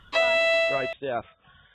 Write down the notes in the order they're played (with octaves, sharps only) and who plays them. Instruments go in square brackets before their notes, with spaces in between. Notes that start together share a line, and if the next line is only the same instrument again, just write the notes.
[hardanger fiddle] E5